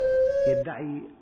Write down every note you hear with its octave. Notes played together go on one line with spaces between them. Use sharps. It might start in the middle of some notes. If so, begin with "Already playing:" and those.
Already playing: C5
C#5